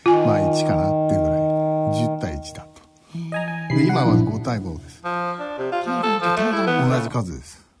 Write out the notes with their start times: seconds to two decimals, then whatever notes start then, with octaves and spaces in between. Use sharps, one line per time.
0.06 D#3 F4 G#5
3.32 D#5 G#5 A#5
3.48 G#5
3.70 C3 D#3 B5 C7
3.89 F#5
4.05 A#1 F3 D4 E4
5.05 F3
5.39 D4
5.58 C3
5.72 F4
5.86 F3
6.03 A4
6.22 F3
6.37 A3
6.53 E4
6.67 B3
6.91 A3